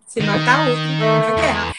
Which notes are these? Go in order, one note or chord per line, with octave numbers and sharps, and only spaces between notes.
D#3
A3
E2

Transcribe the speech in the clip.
Você matar outro na guerra.